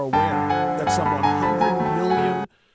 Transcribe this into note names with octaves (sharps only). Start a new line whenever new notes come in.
G2 G5 A5
D3
F3 F#5 G#5
D3
G2 F#5 G#5
G2 A5 B5
D3 G#5 A#5
F3 A5 B5
F#3 G#5 A#5
A3
G5 A5
F#3
F#5 G#5
C#3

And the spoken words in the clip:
aware that some 100 million